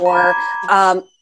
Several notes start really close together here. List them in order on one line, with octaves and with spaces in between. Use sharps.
A#5 B5 D6 G#6